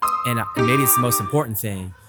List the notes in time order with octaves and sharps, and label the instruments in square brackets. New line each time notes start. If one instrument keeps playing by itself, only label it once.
[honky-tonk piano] C6 D#6 E6
[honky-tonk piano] D#4 G4 [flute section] D6